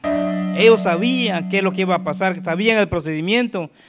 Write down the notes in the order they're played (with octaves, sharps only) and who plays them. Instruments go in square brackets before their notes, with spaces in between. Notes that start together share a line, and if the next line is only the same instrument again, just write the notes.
[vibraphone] F#3 [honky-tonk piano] D4 D#5 E5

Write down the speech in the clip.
Ellos sabían qué es lo que iba a pasar, sabían el procedimiento,